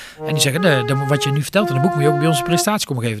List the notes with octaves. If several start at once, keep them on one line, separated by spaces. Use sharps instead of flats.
D#3
G#4
F4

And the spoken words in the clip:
En die zeggen, de, wat je nu vertelt in een boek moet je ook bij ons een presentatie komen geven.